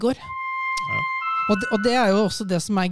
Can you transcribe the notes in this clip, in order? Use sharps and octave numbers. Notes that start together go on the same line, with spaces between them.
C6
C6
E6
F#6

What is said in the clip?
går. Ja. Og det, og det er jo også det som er